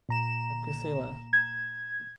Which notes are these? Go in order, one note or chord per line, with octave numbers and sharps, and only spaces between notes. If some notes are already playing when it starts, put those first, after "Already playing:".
A#2 A#5 E7
G#6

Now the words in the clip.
É porque sei lá.